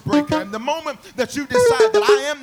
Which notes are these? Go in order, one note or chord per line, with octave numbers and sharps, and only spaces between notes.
D4
D#4
B4
A#4
A4
G#4
G#4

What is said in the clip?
breaker, and the moment that you decide that I am